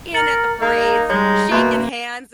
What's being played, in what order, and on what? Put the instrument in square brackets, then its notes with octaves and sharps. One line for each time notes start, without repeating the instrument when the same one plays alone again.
[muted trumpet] A#4 [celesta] A6 C#7 F#7
[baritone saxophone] A#3 [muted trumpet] D#4
[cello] G3 [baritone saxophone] G#3 [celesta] C#5
[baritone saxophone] B2 [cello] A#3 [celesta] E5 C6